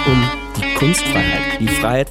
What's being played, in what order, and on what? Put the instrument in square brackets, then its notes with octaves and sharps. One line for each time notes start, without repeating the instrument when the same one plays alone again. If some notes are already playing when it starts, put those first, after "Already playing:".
Already playing: [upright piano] C#3 [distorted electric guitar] D4
[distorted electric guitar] C#4
D4
D4
[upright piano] C#3
[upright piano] D3 [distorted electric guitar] C#4
[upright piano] D3 [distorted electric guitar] C#4